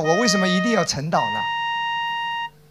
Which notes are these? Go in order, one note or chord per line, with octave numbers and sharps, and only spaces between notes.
D#5
A#5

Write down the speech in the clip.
我为什么一定要晨祷呢？